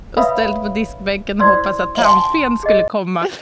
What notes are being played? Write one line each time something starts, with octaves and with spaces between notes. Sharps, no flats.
B4 C#5 E5 F5 B5 D#6
E4 F#4 C5 D5 C6 E6
G#5 A5 C6
G#4 D#5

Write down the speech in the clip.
och ställt på diskbänken och hoppats att tandfen skulle komma.